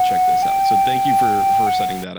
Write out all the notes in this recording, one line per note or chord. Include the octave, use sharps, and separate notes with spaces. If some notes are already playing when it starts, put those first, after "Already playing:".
Already playing: F#5
G5
F#5